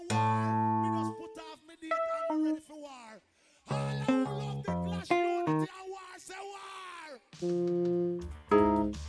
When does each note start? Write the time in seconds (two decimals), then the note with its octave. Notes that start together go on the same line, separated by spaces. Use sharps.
0.10 A2
1.91 E5
2.30 D#4
3.71 C#2
4.08 C4
4.25 C#2
4.68 F2
5.11 F4
5.47 D#3
7.42 F3
8.51 G#2 E4 G#4 A#5